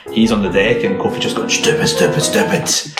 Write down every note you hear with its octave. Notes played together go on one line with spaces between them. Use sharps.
C#2 G#4
A4
C#3 F3 A4
A#3 A#4
C#2 B3 B4
B3 B4
C#3 F3 A#3 A#4
B3 B4
E2 A#3 A#4
A4
C5
C3 F3 B3 B4
D#4 D#5
E2 A4 A5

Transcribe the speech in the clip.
He's on the deck and Kofi just going stupid, stupid, stupid.